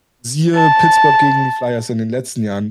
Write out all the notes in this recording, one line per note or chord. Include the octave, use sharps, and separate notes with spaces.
A5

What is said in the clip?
Siehe Pittsburgh gegen die Flyers in den letzten Jahren.